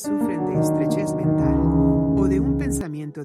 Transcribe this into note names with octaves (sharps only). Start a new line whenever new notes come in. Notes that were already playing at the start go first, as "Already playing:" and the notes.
D4
A#3
F#3
D#3
D4
A#3
F#3
D#3
C#2
E3
C#3
C#2
C#2
E3
C#3